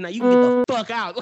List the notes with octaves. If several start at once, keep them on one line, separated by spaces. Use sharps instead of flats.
B3